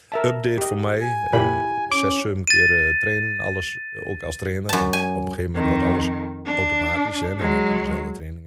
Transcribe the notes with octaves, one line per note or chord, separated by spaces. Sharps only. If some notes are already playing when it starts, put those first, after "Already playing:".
A#4 E5 A5
G4 D#5
G#5
A#2 E4 G4 B5
C#4 D6
A6 D#7
F#2 A5
G#5
F2 D#3
D4
F#3 G#3